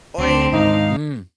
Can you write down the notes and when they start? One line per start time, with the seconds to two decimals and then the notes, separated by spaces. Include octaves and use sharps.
0.18 D2 C4 D4
0.53 G#2 D#3 D#4 F5